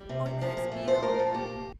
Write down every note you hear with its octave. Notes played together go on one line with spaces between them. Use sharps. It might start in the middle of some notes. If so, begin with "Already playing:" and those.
Already playing: G3
C3
C3
F3
A#2
A3
F3 C5
A3 A#4
A#2 A4
A#3 G4